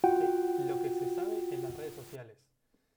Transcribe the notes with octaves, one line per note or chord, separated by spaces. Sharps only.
F4 F#4 F#5 G5